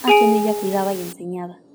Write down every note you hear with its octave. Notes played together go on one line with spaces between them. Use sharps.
G#4 G#5 D7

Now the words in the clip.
a quien ella cuidaba y enseñaba,